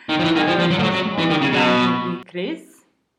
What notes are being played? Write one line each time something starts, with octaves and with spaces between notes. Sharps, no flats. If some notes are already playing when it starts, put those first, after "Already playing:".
D#3
F3
E3
D#3
F3
F3
F#3
F3
F#3
F#3
E3
D#3
C#3
B2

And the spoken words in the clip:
E, tu smo Dani i Chris.